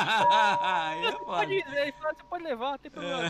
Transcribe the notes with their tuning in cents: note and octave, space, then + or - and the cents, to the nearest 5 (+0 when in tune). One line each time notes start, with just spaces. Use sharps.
D5 +0 A#5 +45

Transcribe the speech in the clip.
Aí é Você pode, fala, você pode levar, não tem problema.